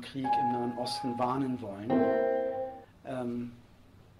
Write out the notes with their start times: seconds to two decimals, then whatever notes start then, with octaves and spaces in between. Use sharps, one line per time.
0.24 G#5
1.90 A#3 C4 E4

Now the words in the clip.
Krieg im Nahen Osten warnen wollen. Ähm,